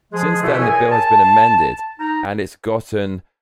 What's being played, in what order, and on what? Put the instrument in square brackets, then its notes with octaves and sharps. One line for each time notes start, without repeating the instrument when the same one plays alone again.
[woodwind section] F3 G#3 G#4
B2 D3 E3 F3 A3 E4
G#4 A#4 C#5 G#5
A5
D#4 A#5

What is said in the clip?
Since then, the bill has been amended and it's gotten